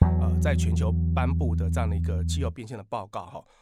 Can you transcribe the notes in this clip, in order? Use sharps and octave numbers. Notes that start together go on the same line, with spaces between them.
E2 F#3